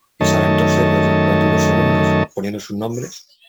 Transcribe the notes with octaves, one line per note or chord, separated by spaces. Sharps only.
F#2 D#3 A3 C#5 D#5 A5